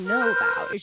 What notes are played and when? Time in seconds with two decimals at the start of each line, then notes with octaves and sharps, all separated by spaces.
0.07 A#4
0.18 A#4
0.22 C5
0.36 A#4
0.51 C5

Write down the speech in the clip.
know about? Is